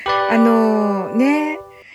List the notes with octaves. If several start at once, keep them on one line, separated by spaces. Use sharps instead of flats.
G4 B4 D5